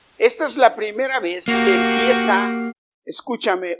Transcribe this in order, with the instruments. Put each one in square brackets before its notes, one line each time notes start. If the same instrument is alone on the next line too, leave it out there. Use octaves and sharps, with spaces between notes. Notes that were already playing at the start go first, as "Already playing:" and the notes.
[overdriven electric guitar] A#3 [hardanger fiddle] F#4 G4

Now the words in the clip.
esta es la primera vez que empieza escúchame,